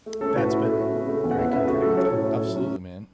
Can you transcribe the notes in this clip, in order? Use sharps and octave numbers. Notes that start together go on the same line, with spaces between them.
A3
C#4 A4
A2 F#4 B4
E4
A3
C#4
C#3
A3
E2
F#5
E4 B4 E5
C#3 B4 E5
A3 F#4
F#3 A4
C#4 A4 C#5
A2
E4
F#3
C#4